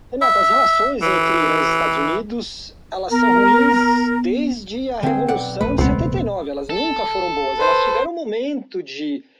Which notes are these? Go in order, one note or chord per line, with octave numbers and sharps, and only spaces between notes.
E5
E3
B3 A#4
D3 B3 C4 G#4 G5
B1 D5 F#5
E1 A#1 A3 B4
C#2 B2 B3 C4
A4
B4 C5